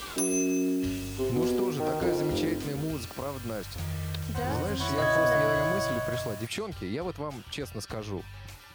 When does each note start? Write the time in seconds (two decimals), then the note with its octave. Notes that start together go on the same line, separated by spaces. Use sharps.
0.16 F#2
1.18 C3
1.34 B2
1.80 D#3
2.01 F2
2.31 F1
3.76 F2 D#3
4.34 B3 C5 F#5
4.80 E4 C#5 F#5
4.98 F#2 B2 D3 D#5 G#6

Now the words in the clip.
Ну что же, такая замечательная музыка, правда, Настя? Да, Знаешь, я просто, мне такая мысль пришла. Девчонки, я вот вам честно скажу,